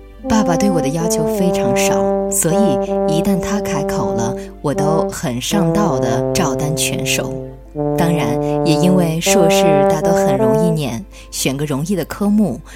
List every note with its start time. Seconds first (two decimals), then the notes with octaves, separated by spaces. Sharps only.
0.24 C4
1.00 A3
1.37 G3
2.51 G3
2.88 G3
3.26 G3
4.75 G3
5.52 E3
5.89 C3
7.76 D3
9.27 G3
10.01 G3
10.39 A3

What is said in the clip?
爸爸对我的要求非常少，所以一旦他开口了，我都很上道的照单全收。当然，也因为硕士大都很容易念，选个容易的科目，